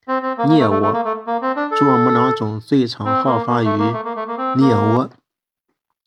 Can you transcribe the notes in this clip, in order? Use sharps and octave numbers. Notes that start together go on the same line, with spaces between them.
C4
C4
A#3
A#3
A3
A3
A3
A#3
A3
A#3
C4
D4
A4
C4
A#3
A#3
A3
A#3
A3
A#3
A3
A#3
C4
A#3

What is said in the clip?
颞窝，蛛网膜囊肿最常好发于颞窝。